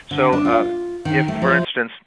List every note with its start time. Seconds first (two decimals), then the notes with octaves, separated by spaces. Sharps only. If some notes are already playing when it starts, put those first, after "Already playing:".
0.11 D3
0.33 D4
0.45 F4
1.05 D#3
1.28 A3
1.42 F3